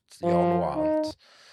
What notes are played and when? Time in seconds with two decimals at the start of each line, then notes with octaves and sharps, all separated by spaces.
0.23 F3
0.75 D#4